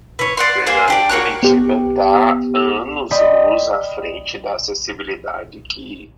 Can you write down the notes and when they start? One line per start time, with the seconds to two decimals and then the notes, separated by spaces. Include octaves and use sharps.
0.19 B4 C#5
0.37 D5 F#5 C6
0.66 A#3 G#4 C5
0.88 D4 G4 D5
1.09 A#3 F#4 C#5 F#6
1.43 B3 G4
3.11 D5 D#5 G5 B5 C6